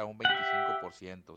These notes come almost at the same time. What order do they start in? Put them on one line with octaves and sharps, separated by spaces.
F#5 G4 E5